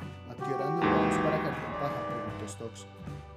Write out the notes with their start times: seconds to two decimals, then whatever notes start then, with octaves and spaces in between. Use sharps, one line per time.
0.41 F#4 G4
0.81 D#2 G#2 E3
1.72 D5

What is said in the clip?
¿A qué hora nos vamos para Cartón Paja? preguntó Stokes.